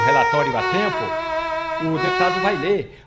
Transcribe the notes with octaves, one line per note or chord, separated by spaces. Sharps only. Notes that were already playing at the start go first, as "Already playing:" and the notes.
Already playing: A#4
F#4
E4
F#4